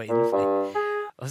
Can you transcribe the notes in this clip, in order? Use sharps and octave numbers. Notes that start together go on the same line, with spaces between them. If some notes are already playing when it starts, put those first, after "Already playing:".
A#2
G2
G#4